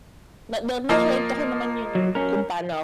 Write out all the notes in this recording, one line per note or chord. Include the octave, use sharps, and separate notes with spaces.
F3 A#3 D#5
F#3
C#4 A#4